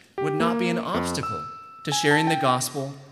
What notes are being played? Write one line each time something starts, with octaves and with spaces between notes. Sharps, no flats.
G4
A#3
F2
E6
G#5
A5
G5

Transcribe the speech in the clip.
would not be an obstacle to sharing the gospel